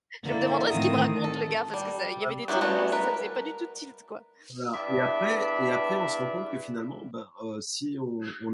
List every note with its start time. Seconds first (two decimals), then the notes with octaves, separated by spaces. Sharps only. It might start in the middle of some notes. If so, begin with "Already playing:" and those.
0.23 D3 A#3 E4
0.70 A2 D#3 C4 A#4 D#6
1.24 A4
1.74 G3
2.48 F#3 B3 E4 F#4 G4
2.61 G3 A3 B3 C#4 F#4
2.92 A#4 B4
4.74 E2 G2 D5 E5